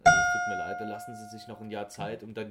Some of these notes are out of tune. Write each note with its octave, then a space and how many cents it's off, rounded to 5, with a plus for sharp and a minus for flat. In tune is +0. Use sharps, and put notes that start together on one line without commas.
F5 +35